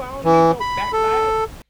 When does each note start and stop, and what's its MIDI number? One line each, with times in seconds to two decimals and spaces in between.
0.24 0.51 52
0.60 0.92 83
0.93 1.44 69